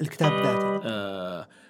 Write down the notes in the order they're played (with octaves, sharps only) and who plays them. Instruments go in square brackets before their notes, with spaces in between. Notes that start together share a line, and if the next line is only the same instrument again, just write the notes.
[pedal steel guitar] G3 B4 D#5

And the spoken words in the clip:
الكتاب ذاته آه